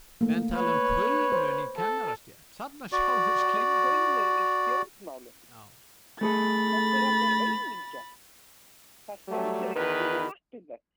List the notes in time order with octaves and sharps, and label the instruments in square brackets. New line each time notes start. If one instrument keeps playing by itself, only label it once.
[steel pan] A3 A#3
[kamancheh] B4 C#5
[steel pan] C5
[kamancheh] A4
[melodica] F#4 D5
[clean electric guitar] A3 G#4 A4 [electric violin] B5 A6
[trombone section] F#3 G3 A3
E2 D#3 B4